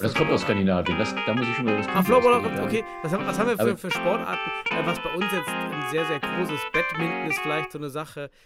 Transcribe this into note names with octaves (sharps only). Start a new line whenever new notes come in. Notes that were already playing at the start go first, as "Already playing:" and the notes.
F#3 A#3 C#4 G#4 A#4
A4 B4
B4
G3 C4 G#4 A#4
G#4 A#4
G#4
G4 A4
G3 C4 G#4
A4
F#4 G#4
F4 G4
D3 G3 C4
D3 G3 C4
A#4
F3 A3 C4 G4 A4
G4 A4
A#4
F3 A3 C4 A4 B4
A#4
A4 B4
G#4 A#4
B4
F3 G#3 C4 G#4 A#4
F#4 G#4
F#4 G#4
F3 G#3 C4 G#4 A#4
A4 B4
C5 D5
A4
F#3 A#3 C#4 F#4 G#4
G4
F#4 G#4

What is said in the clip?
Das kommt aus Skandinavien, das, da muss ich schon mal, das kommt ah, Floorball kommt, okay, was, was, haben wir für, für Sportarten, äh, was bei uns jetzt ähm, sehr, sehr groß ist? Badminton ist vielleicht so eine Sache,